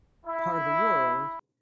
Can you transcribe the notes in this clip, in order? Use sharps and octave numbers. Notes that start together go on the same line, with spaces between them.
E4